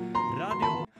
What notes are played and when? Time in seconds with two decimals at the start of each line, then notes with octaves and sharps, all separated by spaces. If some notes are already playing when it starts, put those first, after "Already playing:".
Already playing: A#2 F#3
0.15 A#5 C6
0.51 C6
0.62 A5 B5